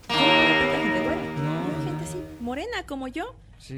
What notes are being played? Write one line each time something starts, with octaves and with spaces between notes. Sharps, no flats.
D#2 A#3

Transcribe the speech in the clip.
yo no veo a tanta gente güera. No, veo gente así, morena como yo, Sí.